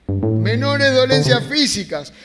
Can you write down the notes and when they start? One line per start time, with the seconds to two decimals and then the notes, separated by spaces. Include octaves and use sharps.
0.09 G2
0.23 A2
1.12 D3
1.26 C3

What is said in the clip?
Menores dolencias físicas.